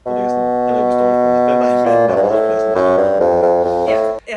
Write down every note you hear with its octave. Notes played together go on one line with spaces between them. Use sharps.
B2
A#2
F#2
G2
G#2
A2
F#2
G2
F2
F2
F2
A2